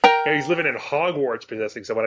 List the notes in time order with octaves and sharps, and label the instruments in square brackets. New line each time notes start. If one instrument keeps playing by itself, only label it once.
[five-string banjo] A#4 G5 A#5